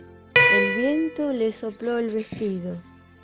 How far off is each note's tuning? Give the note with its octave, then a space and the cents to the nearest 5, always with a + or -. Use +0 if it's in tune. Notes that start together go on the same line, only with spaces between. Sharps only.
B4 -15